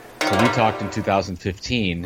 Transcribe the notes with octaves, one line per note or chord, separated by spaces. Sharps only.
D#3
G3
A#3
D3
G3